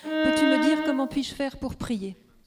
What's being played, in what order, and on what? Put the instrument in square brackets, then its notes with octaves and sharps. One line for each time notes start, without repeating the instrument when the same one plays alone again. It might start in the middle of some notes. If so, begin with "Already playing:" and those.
[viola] D#4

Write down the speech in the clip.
Peux-tu me dire comment puis-je faire pour prier?